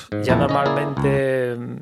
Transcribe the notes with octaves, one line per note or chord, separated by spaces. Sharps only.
G#2
A#1 E2 A#2 E4 A5
C#4 D#5
A#3 E4 G#4 D5
C#2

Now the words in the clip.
ya normalmente